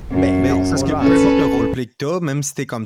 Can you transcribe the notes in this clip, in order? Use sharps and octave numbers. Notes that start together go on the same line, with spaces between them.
F#2
C#4 A4 B4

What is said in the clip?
Ben, Ben, non, parce que peu importe le roleplay que t'as, même si t'es comme